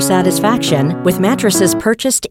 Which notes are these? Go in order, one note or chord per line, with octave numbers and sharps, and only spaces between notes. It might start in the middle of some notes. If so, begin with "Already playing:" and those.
Already playing: C#3 C#4
E3
B2
F#3
A2 E4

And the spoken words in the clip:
satisfaction with mattresses purchased